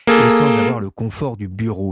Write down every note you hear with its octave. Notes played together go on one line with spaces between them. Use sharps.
A#3 G#4 A4